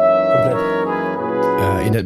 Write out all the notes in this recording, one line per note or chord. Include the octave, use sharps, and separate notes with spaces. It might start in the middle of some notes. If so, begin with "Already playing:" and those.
Already playing: F#2 E3 A#3 D#4 C#5 E5
A#4 C#5
G#4 B4
A#2 F#3 C#4 E4 G#4 B4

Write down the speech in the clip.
Komplett. Äh, erinnert